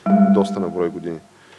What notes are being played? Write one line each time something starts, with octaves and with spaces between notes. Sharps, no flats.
G3 G#3